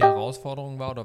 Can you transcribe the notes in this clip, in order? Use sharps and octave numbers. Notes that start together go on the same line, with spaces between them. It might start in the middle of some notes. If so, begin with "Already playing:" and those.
G4 D#5